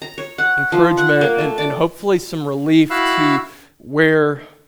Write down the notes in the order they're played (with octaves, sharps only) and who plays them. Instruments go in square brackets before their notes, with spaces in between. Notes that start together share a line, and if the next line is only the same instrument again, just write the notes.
[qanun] A#5
C#5
F#5
F3
F#5
A#3
A3
D5
[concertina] E4 F#4 F5 B5 E6 F#6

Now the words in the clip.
encouragement and, and hopefully some relief to where